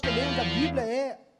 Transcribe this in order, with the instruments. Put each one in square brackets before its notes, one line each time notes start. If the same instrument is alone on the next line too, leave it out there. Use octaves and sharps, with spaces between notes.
[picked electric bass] E2 [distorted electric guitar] F3 F5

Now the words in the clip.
também, onde a Bíblia é